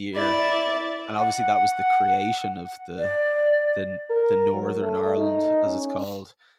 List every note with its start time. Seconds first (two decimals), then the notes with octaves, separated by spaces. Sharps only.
0.15 E4 D5
1.17 F#5
2.98 D5
4.10 A#4
4.53 F#3
4.82 A3
5.18 D#4
5.66 C#4